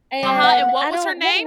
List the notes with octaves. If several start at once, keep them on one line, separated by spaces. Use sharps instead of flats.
G3
F#5